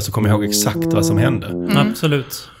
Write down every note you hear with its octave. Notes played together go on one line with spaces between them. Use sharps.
G#2
E3
F2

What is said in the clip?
så kommer jag ihåg exakt vad som hände? Mm. Absolut.